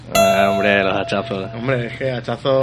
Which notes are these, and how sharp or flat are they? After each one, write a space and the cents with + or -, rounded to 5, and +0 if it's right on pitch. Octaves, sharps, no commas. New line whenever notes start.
E5 +40